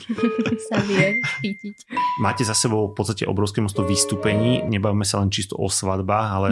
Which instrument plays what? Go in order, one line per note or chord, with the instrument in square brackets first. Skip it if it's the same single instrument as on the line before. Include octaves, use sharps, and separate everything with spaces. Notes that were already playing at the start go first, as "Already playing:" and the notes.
[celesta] A4
C7
B5
[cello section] D4 [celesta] G#4 C#5 C#6
[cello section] E2 F#3 A#4 [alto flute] D#5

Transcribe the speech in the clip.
sa vie chytiť. Máte za sebou v podstate obrovské množstvo vystúpení, nebavíme sa len čisto o svadbách, ale